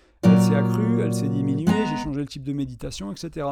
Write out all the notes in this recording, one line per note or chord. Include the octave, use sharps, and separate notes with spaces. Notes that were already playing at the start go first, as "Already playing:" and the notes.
A#2 F#3 F4 A#4 D5
G#3 B3 G#5 A#5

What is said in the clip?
elle s'est accrue, elle s'est diminuée, j'ai changé le type de méditation, etc.